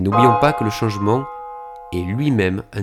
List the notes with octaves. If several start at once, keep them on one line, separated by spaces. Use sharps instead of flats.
B4 F5 G#5 C6 D#6